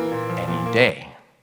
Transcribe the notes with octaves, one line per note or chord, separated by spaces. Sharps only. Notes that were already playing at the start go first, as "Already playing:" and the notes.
Already playing: E3 A#3
A#2
F3
A#2
A#3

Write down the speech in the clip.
any day.